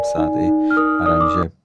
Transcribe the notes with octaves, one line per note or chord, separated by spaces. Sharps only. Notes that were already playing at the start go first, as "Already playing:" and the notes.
Already playing: A#4 D5 G#5
D#4
D#4
F6
A#4 D#6
D5 D#6
D6